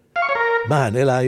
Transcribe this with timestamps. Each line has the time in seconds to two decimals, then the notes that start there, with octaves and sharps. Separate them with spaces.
0.16 F5
0.22 C#6
0.29 C#5
0.35 A#4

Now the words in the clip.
mähän elän